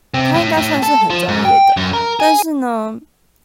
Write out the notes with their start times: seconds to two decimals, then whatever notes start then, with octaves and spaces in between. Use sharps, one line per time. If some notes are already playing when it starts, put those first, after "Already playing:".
0.14 C3
0.35 A2
0.57 A2
0.83 A4
1.10 F3
1.28 G#2
1.45 G5
1.77 F#2
1.93 A#4
2.20 G#4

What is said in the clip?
他应该算是很专业的，但是呢，